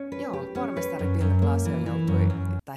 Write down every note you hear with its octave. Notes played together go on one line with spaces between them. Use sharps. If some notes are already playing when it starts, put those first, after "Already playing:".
Already playing: C#4
B4
G4
C#4
B4
F#2
F#2
A#3
E3
E3
F#2
F#2